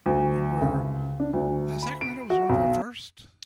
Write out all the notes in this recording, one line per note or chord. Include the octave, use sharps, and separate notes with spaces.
D2
C#2
D4
D2
B5
D7
F#4
B1